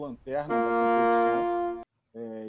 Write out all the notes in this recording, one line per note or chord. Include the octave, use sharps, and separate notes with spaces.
A#3 F4